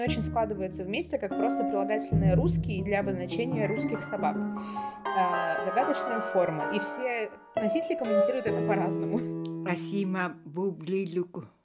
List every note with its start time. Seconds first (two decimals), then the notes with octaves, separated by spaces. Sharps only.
0.07 D#2 D#4
1.31 C#4 F#4 F5
2.12 A1 F#2 D#3 E3
2.78 G3
3.01 C3
3.31 E3
3.51 D3
3.65 C7
3.77 D4
3.94 F6
4.19 G#3
4.35 G#3
4.56 C#6
4.76 G#5
5.05 G4 A#5 C6
5.32 C#5 D#5 E5 G5
5.58 G#4
5.79 F#3 G#3
6.06 A#4 F#5
6.60 D4 A#4
7.57 E5
8.04 G#4 D5
8.47 E3 G#4